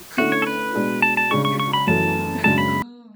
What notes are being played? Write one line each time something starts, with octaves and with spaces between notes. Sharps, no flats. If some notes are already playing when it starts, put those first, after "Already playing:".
D3 A3 C#4 E4 F#4
C#5
A4
B4
B2 G#3 D4
A5
A5
C#3 G#3 D4 C#6
C#6
C#6
B5
F#2 E3 A3 A5
F#2 C#3 G#3 D4 A5
B5